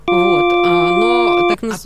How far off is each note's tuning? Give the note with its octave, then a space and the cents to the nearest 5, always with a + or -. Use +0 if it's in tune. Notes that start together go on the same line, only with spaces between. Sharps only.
F4 +5 D6 +0